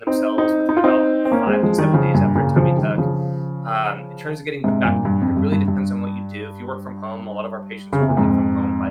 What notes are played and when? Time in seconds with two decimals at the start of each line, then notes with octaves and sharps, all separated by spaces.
0.07 C4 D#4
0.38 C4 D#4
0.69 D#4
0.77 F4
0.84 C4 D#4
1.25 C4
1.32 A#3 C#4
1.47 G#3 C4
1.63 F3 G#3
1.78 D#3 G3
1.93 C#3 F3
2.14 G2 A#2
2.35 A#2 C#3
2.56 C#3 F3
2.77 D#3 G3
2.98 C#3 F3
4.64 G#2 C3
4.85 G2 A#2
5.05 G2
5.22 F2
5.37 G2
5.52 G2
5.68 G2
7.93 C#3
8.01 C3
8.09 A#2
8.17 F2 G#2